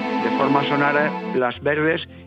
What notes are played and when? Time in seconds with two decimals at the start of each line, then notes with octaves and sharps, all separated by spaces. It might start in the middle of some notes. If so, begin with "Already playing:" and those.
Already playing: A3 B3 C4 E4 A4
0.94 F#3 A3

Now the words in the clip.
de forma sonora las verdes